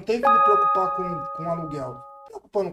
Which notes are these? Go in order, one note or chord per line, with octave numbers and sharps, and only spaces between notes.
C#5 G#5 D#6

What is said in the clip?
tem que me preocupar com, com aluguel. Preocupando